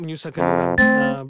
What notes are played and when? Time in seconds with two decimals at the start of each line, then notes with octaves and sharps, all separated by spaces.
0.38 F2
0.78 A3 C4 A6